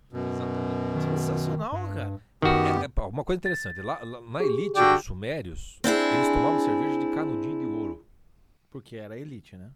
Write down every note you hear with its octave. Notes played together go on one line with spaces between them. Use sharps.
F#2 B2
D#3
G2
F#2 D#3 B3 F#4 G4
A6
G4 G#4
D3 F#4 D5 G5
C4 D4 E4 G#4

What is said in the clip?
Exatamente. Sensacional, cara. Porque é, é, uma coisa interessante, lá, lá na elite dos sumérios, eles tomavam cerveja de canudinho de ouro. Porque era elite, né?